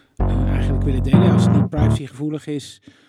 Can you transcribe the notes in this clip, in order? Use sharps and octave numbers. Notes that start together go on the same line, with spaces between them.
F#1
F#2 A#2 F3 G3
D2 A2